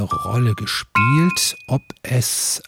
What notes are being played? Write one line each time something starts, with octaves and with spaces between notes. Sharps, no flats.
D6
C6 F6 C#7 D#7 E7
D#7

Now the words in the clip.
Rolle gespielt, ob es